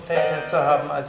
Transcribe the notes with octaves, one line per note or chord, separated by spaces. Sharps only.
A#4 C5 D5 D#5 F#5 G5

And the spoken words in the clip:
Väter zu haben, als